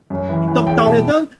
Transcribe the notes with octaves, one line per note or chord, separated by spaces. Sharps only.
F#2
E3
E3
E2 G5
B2 A5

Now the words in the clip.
Então, está aumentando?